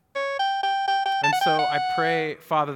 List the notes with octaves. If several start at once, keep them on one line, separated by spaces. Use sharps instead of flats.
C#5
G5
G5
G5
G5
A5
F#5
G5
F#5